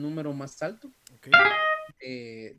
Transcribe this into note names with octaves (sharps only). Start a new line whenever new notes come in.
F5
G4
G#4
D#5